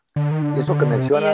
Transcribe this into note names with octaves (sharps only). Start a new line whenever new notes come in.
D3
D#3
D3
D3
C3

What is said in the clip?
Y eso que menciona.